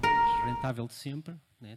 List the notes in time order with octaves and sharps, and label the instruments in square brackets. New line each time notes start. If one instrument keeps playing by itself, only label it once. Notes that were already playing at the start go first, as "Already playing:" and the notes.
[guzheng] A#4